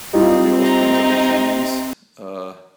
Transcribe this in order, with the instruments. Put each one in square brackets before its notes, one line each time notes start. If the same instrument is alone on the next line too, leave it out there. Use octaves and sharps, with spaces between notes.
[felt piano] G3 F4 [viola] C4 [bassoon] D#4
[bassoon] C3 [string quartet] D#4 A#5